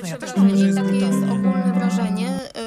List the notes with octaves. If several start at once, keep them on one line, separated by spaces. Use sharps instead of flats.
G3
G6
B4
C4
F#3
D4
E6